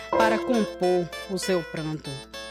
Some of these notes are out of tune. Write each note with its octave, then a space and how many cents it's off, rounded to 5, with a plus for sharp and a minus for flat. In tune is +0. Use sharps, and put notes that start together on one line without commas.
F4 -35 C5 +0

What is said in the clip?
para compor o seu pranto.